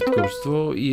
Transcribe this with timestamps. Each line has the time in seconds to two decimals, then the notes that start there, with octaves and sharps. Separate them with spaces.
0.01 B4
0.07 C4
0.12 B4
0.18 F4
0.24 B4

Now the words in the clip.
в такова общество и